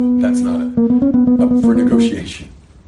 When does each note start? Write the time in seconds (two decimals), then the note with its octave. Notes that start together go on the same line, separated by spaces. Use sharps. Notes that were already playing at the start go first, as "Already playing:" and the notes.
Already playing: B3
0.77 A#3
0.90 B3
1.02 C#4
1.14 B3
1.27 B3
1.39 B3
1.51 B3
1.63 A#3
1.75 B3
1.92 A#3